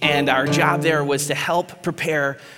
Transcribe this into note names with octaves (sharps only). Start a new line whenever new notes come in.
F#2 D4
D3 F3